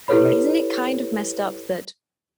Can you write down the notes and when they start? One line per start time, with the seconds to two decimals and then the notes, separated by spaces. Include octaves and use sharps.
0.08 E4 G4 A4 B4 C#5 B5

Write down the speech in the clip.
Make- Isn't it kind of messed up that